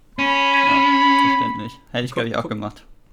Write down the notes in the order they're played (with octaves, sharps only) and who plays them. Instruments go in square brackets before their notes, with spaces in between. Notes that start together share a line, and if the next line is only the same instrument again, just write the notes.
[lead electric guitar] C#4 [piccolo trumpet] B5